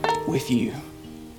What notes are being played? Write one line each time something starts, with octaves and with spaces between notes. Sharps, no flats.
A4 A#4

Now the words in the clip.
with you.